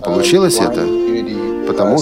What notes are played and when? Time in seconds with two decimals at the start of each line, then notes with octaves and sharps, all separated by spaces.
0.10 G3 F4
0.40 F4
0.60 D#4
0.70 A3 F4
1.00 C4
1.31 A#3 D4 F4
1.61 G4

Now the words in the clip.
получилось это, потому